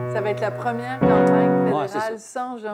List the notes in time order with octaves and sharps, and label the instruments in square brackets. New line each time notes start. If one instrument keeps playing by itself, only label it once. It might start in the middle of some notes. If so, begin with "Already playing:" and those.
Already playing: [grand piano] B2
C#3 F#3 B3 F#4